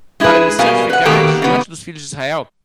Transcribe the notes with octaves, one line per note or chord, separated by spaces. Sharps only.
G#3 E4 G4 G#4 B4
B2 G3 A#4 F5 G#5 A5
B4 F#5
B2 D#3 A#3 G4 A4
C#3 B3